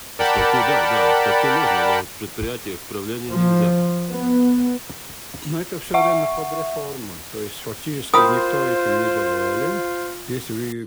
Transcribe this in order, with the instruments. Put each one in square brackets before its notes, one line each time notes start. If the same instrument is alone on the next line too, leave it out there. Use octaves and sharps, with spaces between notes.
[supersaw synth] A#4 D5 F#5 G5 A5 B5
[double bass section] F3
B3
[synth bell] E5 F#5 C#6
[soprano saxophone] F4 [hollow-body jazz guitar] A#4 G5 B5 [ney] C5 [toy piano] D#6